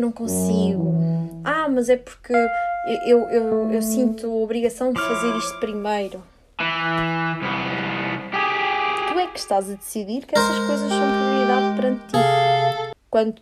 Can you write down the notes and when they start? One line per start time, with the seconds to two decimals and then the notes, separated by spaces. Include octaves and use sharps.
0.25 F#2
0.75 E3
2.34 F5
3.52 A3
4.96 F3 E4 C#5 D6 F6
6.60 E3
7.42 C2 B3
8.34 G4 G#4
10.36 G#3 A#4 C5
10.91 G4
12.14 C3 G#4 A4 F5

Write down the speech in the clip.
não consigo. Ah, mas é porque eu, eu, eu, eu sinto a obrigação de fazer isto primeiro. Tu é que estás a decidir que essas coisas são prioridade perante ti. Quando